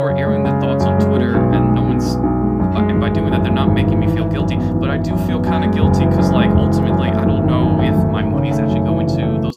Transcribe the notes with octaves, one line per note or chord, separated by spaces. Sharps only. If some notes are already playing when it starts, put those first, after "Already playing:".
Already playing: C#3 C#4
F#2
G#3
C#3
C#4
F#2
G#3
B2
B1
B1
G#3
B2
B1
B1
G#3
F#2
G#3
G#1
E3
F#2
G#3
G#1
E3
E3
E4
F#2
B3
E3
E4
F#2
B3
F#2
G#3
F#1
E3
F#2
G#3
F#1
E3
F#2
A3
G#1
D#3
F#2
A3
G#1
D#3
C#3
A3
F#2
E3
C#3
A3